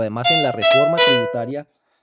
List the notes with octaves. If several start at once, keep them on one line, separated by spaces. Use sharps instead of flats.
F5
E5
B4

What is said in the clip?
además en la reforma tributaria